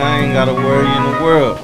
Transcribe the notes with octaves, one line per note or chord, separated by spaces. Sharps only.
B2 C#5
F#3
F#3
B2 C#5
D#4 B4
G#4
B2 B4
C#3 D#5
D#4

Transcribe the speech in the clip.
I ain't got to worry in the world.